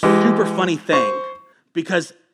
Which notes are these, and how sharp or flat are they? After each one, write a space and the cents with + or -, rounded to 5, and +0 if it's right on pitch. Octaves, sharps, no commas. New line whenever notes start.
E3 +35 G#3 +0 G4 -15
C5 +0 C#6 +15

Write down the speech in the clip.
a super funny thing because